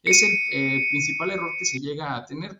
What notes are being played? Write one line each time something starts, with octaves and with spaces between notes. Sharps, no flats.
C#7 D#7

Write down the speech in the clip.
Es el eh, principal error que se llega a tener.